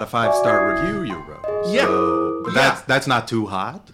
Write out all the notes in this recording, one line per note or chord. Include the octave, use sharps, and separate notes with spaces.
F#4 D5 E5 G#5 C#6 D6
E4 E5 D#6 G#6 C7
G5 C6
G#4 D#5
E4 G#4 A#4 C5 D6 D#6
C6 E6 G6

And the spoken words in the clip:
of five star review you wrote. Yeah. But Yeah. that's that's not too hot.